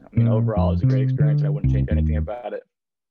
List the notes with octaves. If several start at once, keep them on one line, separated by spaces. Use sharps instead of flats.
A#2
F2
C3
D3
C2
D#2